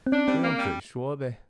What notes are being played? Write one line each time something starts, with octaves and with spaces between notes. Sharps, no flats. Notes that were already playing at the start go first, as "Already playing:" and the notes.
C4
C#4 D4
G3 C4
A#3
G3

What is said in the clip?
就用嘴说呗。